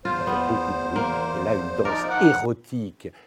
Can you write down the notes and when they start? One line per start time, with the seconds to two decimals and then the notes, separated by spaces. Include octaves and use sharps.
0.05 E2 F4 C5
0.27 B3
0.96 A#3
1.85 F3 D#4 A#4 D5
2.10 F#5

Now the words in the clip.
ça fait beaucoup de bruit. Et là, une danse érotique,